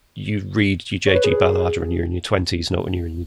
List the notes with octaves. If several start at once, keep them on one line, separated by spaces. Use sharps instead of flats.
C#5
B4
G#4